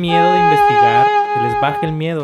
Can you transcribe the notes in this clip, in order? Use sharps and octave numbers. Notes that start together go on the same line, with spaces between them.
G#4
G#4